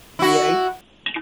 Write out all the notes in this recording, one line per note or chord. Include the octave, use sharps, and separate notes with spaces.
E4 F#4